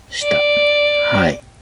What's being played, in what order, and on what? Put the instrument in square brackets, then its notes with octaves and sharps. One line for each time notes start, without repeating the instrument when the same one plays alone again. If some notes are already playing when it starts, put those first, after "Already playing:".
[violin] D5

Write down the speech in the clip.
した。はい。